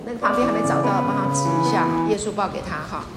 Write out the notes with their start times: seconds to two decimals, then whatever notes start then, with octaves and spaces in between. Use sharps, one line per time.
0.22 B3 D5
0.42 E3
0.53 D5
0.64 C#3
0.84 B3 B4
1.05 C#3
1.25 C#3
1.45 E3
1.66 B3
1.86 E3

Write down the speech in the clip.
那个旁边还没找到的，帮他指一下，耶稣报给他哈。